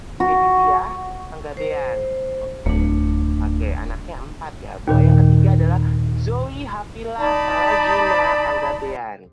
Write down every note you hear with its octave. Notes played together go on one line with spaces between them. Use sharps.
F#4
C5
D1 A3 D4
D#2 A#2 D#3
D#4 D5 A5 B5